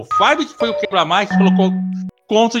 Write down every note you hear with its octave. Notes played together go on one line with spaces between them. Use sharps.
D#6
D5
F#3